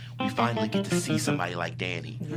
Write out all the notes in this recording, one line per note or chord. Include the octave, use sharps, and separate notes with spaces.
C4
A#3
A3
G3
F3
D#3
D3